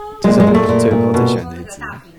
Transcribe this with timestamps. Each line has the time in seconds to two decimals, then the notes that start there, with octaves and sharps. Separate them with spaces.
0.24 A#2 G#3
0.40 G#3
0.47 A#2
0.55 A3
0.69 A#2
0.91 A#2
1.14 B2